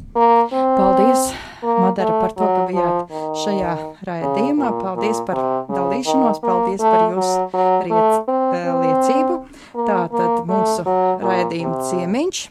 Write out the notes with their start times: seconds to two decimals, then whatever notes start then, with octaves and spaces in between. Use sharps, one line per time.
0.16 A#3
0.53 C4
1.63 A#3
2.00 A3
2.37 F#3
2.74 F3
3.11 D#3
4.22 C#3
4.58 A#2
4.95 A#2
5.32 C3
5.69 C#3
6.06 D#3
6.43 A#3
6.80 A3
7.17 F#3
7.54 F#3
7.91 A3
8.28 C4
8.64 C4
9.75 A#3
10.12 A#3
10.49 A3
10.86 F#3
11.22 A#2
11.60 C3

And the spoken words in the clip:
Paldies, Madara, par to, ka bijāt šajā raidījumā. Paldies par dalīšanos, paldies par jūsu riec, eh, liecību. Tā tad mūsu raidījuma ciemiņš,